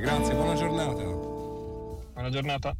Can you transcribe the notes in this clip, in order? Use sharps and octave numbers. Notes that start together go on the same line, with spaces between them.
G2 A#2 E3 A3 D4